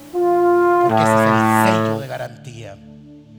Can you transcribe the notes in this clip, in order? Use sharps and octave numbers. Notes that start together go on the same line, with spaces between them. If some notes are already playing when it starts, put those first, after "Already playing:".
F4
A2